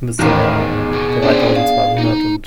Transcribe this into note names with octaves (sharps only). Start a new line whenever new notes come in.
A1 D#2 G#2 D#3 A#4 B4
B3 G#4
B2
C#4 D4 C5
F5
D#4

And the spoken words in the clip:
müssten ja 3200 und